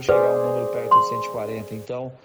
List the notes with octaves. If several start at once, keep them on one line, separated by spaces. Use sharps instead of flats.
G#4 B4 C5 D5
C6